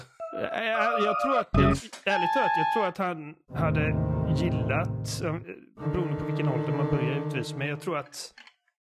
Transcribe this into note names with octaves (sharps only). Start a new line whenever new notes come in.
E5
D5 F5 D#6
F1 C#3 G3 E5 D#6
G#5 A5
A1 D#2 A2 C3 D#3
D3 D#3